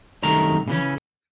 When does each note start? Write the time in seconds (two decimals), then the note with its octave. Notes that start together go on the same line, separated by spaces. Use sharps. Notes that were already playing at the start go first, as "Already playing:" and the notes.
0.23 C2 F#2 D#3 A3 A#5
0.68 C#3 E3 C#4